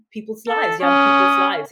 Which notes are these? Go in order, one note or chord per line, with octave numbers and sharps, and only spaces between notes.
A4
C#4 D#6